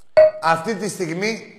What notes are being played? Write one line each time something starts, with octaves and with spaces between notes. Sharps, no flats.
D#5